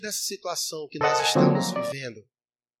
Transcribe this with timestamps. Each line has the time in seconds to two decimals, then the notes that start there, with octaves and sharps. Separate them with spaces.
1.01 A4 A#4 C5 D#5 F#5 A5
1.20 G#5
1.35 D3 F3 F#3 A#3 C4 D4
1.55 A#5
1.76 D5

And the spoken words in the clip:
dessa situação que nós estamos vivendo,